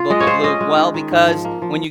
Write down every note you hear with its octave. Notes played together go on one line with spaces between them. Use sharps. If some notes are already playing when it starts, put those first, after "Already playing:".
Already playing: F4
G#3 D#5
C#5
F4 C5
C#4 D#5
G#3
D#3
D#3
G#2
F3
A#3
F3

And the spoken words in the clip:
book of Luke? Well, because when you